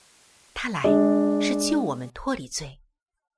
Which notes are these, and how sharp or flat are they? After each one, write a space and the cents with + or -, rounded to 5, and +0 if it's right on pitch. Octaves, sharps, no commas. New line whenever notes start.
G#3 -10 D4 +0 D#5 +40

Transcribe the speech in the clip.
他来是救我们脱离罪。